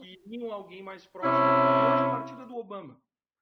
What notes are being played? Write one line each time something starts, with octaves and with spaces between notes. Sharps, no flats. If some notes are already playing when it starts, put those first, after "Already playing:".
C3 C#4 E4